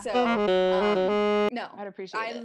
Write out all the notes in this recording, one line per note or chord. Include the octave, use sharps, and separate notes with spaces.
B3
A#3
G#3
F#3
G#3
F#3
G#3